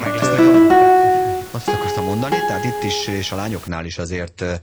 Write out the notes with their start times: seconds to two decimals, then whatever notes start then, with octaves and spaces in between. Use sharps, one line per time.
0.06 D4
0.22 D4
0.38 E4
0.54 E4
0.70 F#4
1.68 G#4
2.32 G#4